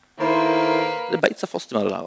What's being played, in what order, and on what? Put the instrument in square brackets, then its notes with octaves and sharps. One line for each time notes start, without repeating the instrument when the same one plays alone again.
[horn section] D#3 A4 C5 [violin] A#3 B4 [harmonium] E4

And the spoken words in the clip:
Det beit seg fast i meg, det der.